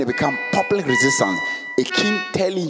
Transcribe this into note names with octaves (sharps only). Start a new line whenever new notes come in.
B4
B5
F#4